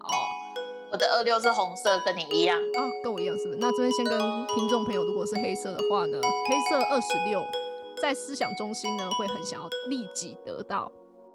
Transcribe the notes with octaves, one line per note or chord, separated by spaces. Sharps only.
B5
F#5 G#5 C#6
B4
B4
F#5
C#5 B5
G#4
F#5
G#4
G#4 B5
B5
D#5 F#6
D#6
G#5 C#6
G#4 B5
C#6
B5
G#4
F#5
G#4
F#5 B5
G#5
B5
F#5
G#5
B4 G#5
B4
B4
F#5
F#5 B5
C#6
B5
B4
B4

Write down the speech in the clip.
哦我的二六是红色，跟你一样。啊，跟我一样是不是？那这边先跟听众朋友，如果是黑色的话呢，黑色二十六在思想中心呢会很想要立即得到，